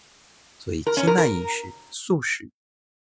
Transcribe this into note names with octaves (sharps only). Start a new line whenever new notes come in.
A#4
C#4
A#4
A#4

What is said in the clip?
所以清淡饮食、素食，